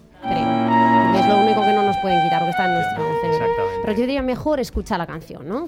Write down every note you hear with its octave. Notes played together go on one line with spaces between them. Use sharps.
A#2 A#3 C#4 E4 G5
A#5
G5
G5
G5
F#5
A#4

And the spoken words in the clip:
creo. Porque es Sí. lo único que no nos pueden quitar, lo que está en nuestro cerebro. exactamente. Pero yo diría mejor escuchar la canción, ¿no?